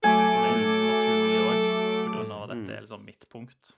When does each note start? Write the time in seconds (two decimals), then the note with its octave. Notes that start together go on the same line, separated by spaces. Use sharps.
0.04 F#3 A3 A4 G#5 D6